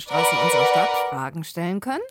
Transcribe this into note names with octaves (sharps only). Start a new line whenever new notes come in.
A#4 B4 D5 F#5